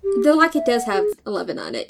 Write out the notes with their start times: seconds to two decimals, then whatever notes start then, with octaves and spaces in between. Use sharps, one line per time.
0.04 G4
0.28 D#4
0.55 E5
0.74 F#5
0.92 G#4